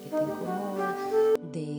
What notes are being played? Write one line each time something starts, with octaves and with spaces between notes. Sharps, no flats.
D#4
G4
F#4
G4
A4